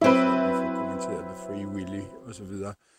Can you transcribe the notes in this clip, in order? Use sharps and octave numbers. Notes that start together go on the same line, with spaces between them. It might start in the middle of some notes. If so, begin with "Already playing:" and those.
F#3 C4 E4 B4